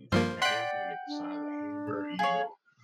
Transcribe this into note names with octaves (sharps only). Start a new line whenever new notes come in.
G2 F3 A#3 C5 F6
D5 F#5 G5 C6 F#6 B6
D4
G#4 C#5 F5